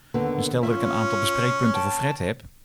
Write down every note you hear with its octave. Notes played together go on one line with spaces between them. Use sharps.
D#2 D3 B3
C#4 F4 E5
G5 A5